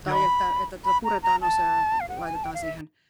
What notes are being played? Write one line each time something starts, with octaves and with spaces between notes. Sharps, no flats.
B5
B5
A#5
A#5
A5
F5
F#5
G5
G#5
A5
G5
F5
E5